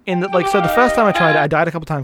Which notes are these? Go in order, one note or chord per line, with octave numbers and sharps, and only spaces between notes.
G5
G4 G5
G4
G5
G4
D#4 F5
D#5
G5
F4 G#5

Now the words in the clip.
In that, like, so the first time I tried it, I died a couple times